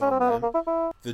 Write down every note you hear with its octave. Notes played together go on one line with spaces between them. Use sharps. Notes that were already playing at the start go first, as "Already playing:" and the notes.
C#4
C4
B3
A#3
A#3
E4
E4